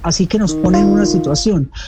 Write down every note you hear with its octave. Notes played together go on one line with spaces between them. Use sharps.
D#3
F4